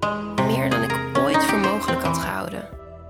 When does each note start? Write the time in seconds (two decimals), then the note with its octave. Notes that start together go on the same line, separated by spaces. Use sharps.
0.02 G#3
0.38 C3
0.71 G#4
0.90 A#4
1.15 C#4
1.34 D#4
1.49 G4
1.64 C5
1.88 C4
2.05 E3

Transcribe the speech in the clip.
Meer dan ik ooit voor mogelijk had gehouden.